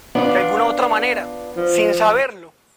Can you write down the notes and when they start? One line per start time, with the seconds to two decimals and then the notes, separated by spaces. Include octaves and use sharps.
0.15 B3 D4 F4 D5
1.57 F3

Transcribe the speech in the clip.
de alguna otra manera, sin saberlo.